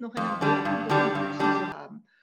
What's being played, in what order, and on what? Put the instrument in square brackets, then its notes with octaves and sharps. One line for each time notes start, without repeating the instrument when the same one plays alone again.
[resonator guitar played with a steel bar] F2
D3 G3 D4
G2
D3 G3 D4 G4
G2
D3 G3 D4 G4